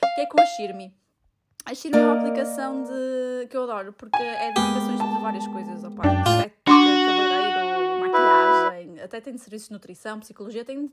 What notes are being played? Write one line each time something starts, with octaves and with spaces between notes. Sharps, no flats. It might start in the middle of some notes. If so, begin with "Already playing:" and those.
F5
F5
A#3 A#4 D5 D#5
G#5
G#3 A#3 B3 G4
A5
F#2 D4 G5 A5
A2 F4
D4 F#4 C6 D6
E4 B4